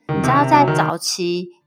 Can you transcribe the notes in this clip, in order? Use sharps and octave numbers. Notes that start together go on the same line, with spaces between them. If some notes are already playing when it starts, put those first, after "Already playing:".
D#3
C3
C3
F#3
D#3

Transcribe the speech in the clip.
你知道，在早期。